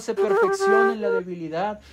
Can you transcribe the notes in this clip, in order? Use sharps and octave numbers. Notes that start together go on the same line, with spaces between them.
G4
G4
A#4
F#4
G4
G4
A#4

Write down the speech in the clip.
se perfecciona en la debilidad